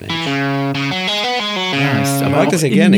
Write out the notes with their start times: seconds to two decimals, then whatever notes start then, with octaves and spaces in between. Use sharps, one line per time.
0.10 E3
0.26 C#3
0.75 C#3
0.91 F#3
1.07 G#3
1.24 B3
1.40 G#3
1.56 F#3
1.73 C#3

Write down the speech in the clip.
Mensch. ja, ist Ich aber mag auch das ja gerne.